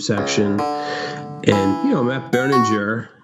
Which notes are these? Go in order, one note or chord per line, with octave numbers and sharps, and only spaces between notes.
C#2
D3
E3
F#5
F#4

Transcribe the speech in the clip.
section. And, you know, Matt Berninger,